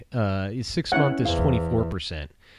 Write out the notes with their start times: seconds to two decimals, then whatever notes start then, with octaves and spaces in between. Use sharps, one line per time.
0.92 C#4 E4 C#5 F#5
1.25 E2 E4 C5 F5